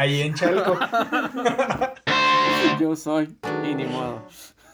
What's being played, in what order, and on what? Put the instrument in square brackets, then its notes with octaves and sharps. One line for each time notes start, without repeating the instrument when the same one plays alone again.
[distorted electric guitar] D2 C5
[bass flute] D#3 [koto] F#3 D4 [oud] F#4 G#4 [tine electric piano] A4 B4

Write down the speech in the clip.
ahí en Chalco. yo soy y ni modo.